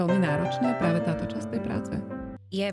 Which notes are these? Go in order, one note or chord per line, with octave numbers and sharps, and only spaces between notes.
C3 C5
C3 D5
C3 G5
C3 E5
A2 D5
A#3
A2
A2
G3
C4
A2
C4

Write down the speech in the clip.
veľmi náročné, práve táto časť tej práce? Je